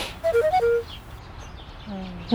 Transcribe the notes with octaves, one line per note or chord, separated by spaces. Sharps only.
E5
A#4
D#5
F#5
A#4